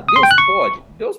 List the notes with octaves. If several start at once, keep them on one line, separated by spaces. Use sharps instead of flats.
D#6
C6
G5
F#6
C#6